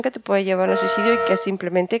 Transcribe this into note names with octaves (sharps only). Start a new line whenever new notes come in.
A#4 E5 F5 E6